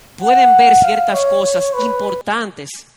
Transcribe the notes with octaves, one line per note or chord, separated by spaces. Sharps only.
F#5
F5
C#5
C#5
B4